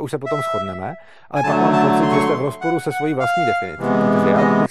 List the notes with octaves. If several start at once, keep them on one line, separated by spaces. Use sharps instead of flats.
E5
G#5
D3 F#3 A3 A5
A5
C6
C#6
C6
F#5
F#5
F5
C3 E3 G#3 B3
D#5